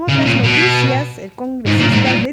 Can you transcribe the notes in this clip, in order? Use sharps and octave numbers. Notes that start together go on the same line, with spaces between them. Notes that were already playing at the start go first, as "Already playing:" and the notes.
C#3
A#2
B2
G#2
A#2
G#2
A#2